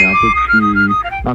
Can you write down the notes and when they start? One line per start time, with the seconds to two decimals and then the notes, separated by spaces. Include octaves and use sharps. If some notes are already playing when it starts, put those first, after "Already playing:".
Already playing: C7 D#7
0.13 D6
0.35 D#6
0.48 F6
0.62 D#6
0.75 F6
0.89 D#6
1.04 F5
1.11 G5